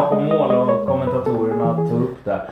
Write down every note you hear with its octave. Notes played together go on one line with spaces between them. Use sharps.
G#3 D#5
D#5
G#3 D#5
C#5
F#2 C#5
B4
B3 A4
G#4
E3
G#4